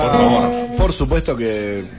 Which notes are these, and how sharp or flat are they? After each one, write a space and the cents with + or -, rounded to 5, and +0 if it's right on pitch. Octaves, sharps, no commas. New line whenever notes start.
B3 -35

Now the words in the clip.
por favor. por supuesto que.